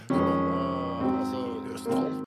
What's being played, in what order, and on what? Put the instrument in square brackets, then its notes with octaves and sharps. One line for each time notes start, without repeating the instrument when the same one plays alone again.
[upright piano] F2 D#3 G#3 C#4
G#2 F#3 C4
A#3
G#2 D#3 F#3 C4